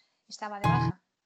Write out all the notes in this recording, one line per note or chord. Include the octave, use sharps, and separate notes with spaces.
F1 B2 D3 E3 G#5 C6